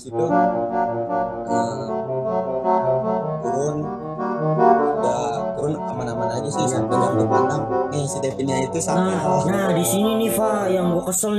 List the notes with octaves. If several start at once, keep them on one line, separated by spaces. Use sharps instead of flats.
A#2
F#3 A#3 D4
A#2
F#3 A#3 D4
A#2
F#3 A#3 D4
A#2
F#3 A#3 D4
C3
F#3 A3
C3
F#3 A3
C3
F#3 A3
C3
F#3 A3
D#3
G3 A#3 F#4
D#3
G3 A#3 F#4
D#3
G3 A#3 F#4
D#3
G3 A#3 F#4
D3
F#3 A3
D3
F#3 A3
D3
F#3 A3
D3
F#3 A3
A2
G3 C4 F#4
A2
G3 C4 F#4
A2
G3 C4 F#4
A2
G3 C4 F#4
G2
F#3 A3
G2
F#3 A3
G2
F#3 A3
G2
F#3 A3
A#2
A3 C4
A#2
A3 C4
A#2
A3 C4
A#2
A3 C4